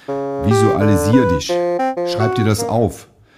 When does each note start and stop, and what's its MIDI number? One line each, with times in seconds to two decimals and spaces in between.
0.08 0.48 49
0.51 0.74 67
0.81 1.09 50
1.13 1.36 71
1.49 1.75 53
1.79 1.90 60
1.97 2.17 53
2.20 2.44 66
2.59 2.69 58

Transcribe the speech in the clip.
Visualisier dich. Schreib dir das auf.